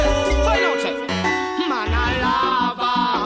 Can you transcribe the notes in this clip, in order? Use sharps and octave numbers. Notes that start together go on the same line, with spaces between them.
C#4 G4
A#4 C#5 B6
F#2 E5
D#4 F#4 A5 B6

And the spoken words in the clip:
Find out, say. Man a lava,